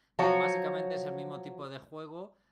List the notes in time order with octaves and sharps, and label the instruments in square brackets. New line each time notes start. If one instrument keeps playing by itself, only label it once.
[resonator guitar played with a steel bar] F3 F#3 F#4 C#5